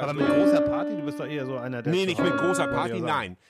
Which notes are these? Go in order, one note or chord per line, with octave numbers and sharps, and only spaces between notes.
C#4
D4
C#4